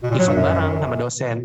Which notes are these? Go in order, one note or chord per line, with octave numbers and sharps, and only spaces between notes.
B2
A#2
F#3
G2
F#2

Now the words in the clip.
event bareng sama dosen.